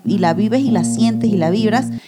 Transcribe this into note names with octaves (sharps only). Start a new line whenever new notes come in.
A#2
A#2
A#2
A#2
F3
A#2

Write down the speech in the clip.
y la vives y la sientes y la vibras